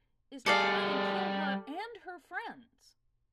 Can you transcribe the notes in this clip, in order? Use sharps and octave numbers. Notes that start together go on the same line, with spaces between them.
G3 G#4 A4 D5 F5